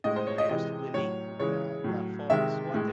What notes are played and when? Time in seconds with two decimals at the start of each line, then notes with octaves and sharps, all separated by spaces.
0.04 A2 G#3 D#5
0.16 C5
0.27 C#5
0.38 D#5
0.49 C3 E3 G#3 D#5
0.94 A2 F#3 C#5
1.39 C#3 E3 G#3 C#5
1.84 A2 F#3
2.30 C3 D#3 G#3 E5
2.74 A2 G#3